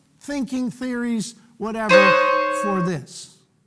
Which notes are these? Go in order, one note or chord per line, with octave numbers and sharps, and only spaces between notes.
D#4 C5 C#5 F#6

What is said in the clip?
thinking, theories, whatever, for this,